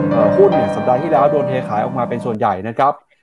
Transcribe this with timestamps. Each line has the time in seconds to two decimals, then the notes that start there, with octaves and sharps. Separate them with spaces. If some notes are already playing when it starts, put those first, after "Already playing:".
Already playing: A1 G2 D3 C5
0.11 D5
0.20 C5 D#5
0.52 D#5 G5
1.16 D5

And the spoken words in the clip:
หุ้นเนี่ยสัปดาห์ที่แล้วโดนเทขายออกมาเป็นส่วนใหญ่นะครับ